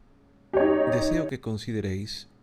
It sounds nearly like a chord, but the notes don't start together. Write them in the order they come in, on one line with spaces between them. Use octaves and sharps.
G4 C#5 D#4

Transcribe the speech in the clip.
Deseo que consideréis